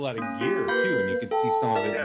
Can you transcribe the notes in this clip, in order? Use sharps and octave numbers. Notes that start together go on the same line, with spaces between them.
A#3 C#4
F4 G4
A#3 A#4 B4 F5 B5 G6
A4 F5 G5 A5
F4 A#4 D5 E5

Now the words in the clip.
lot of gear too, and you can see some of it Yeah.